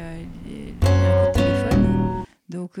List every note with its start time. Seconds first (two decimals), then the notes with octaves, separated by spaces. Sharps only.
0.82 F#2 F#3 C4 C#4
1.35 G2 B3 C#4
1.71 D#1 F#3 G3